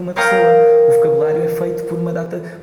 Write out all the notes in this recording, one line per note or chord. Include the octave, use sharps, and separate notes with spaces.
A#4 C#5 F5 G5 A#5 D#6